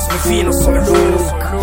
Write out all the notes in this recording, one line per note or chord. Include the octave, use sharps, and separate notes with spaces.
F3
C#4
C#4
F3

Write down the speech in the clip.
فينا الصعلوك.